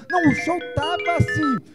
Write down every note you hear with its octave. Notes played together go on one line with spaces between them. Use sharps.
G#6
B4 A6
B6
C7
F5 D7
B4
G#4
D7
B4 C7
G#4 A6
E6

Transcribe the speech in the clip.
Não, o show estava assim.